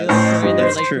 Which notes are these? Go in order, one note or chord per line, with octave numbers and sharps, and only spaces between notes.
A1 A2 C5
D#5
G2 D#5
C5
C5